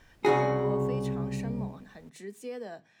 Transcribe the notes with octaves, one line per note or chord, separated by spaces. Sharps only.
C2 C#3 F#4 G#4